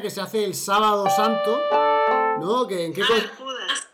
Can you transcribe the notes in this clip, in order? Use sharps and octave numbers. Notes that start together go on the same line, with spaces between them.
D5 G5
D3 D4 A4 A5
A3 C4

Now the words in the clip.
que se hace el sábado santo. ¿no? Que en qué Ah, cos- Judas.